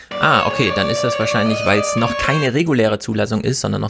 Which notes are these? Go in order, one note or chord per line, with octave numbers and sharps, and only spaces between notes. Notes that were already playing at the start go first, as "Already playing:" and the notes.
D5
C#5
C#5
D5
D5
C#5
D5
D#5
D5
C#5
C5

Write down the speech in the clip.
Ah, okay, dann ist das wahrscheinlich, weil es noch keine reguläre Zulassung ist, sondern noch